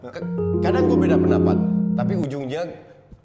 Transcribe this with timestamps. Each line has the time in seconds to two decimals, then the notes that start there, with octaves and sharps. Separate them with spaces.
0.22 F3 A#4
0.38 F#2 G#4
0.54 G#3 F4
0.66 F#4
0.70 G#3 F4
0.80 D#4
0.86 F3 C#4
1.03 F3
1.09 F#4
1.20 F#2
1.29 G#4
1.36 F3
1.51 G#3 A#4
1.68 G#3
1.84 G#3
2.00 A#2